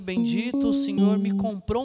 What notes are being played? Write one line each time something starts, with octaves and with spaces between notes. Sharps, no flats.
A#3
C#4
G3